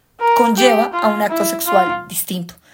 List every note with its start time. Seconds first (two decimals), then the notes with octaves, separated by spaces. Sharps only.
0.21 A#4
0.56 G4
0.93 F4
1.30 E4
1.66 F4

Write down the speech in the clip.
conlleva a un acto sexual distinto.